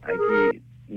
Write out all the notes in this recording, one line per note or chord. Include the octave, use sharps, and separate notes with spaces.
A#4
G#4
A#4